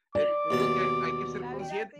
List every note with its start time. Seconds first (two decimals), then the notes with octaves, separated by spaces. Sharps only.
0.15 D5 D6
0.51 D#2 B2 A5
1.60 G5